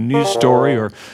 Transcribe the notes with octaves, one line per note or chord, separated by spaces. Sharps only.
A#3
G3
A#2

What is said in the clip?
news story or,